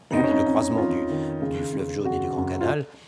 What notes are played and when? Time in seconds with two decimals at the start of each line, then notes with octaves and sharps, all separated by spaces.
0.13 F2 D#4
0.23 C#4
0.32 D#4
0.45 F2
0.77 F2 F4
1.09 D#3
1.42 C#3
1.73 C#3
2.05 F#2 F#4
2.37 F#2
2.61 F4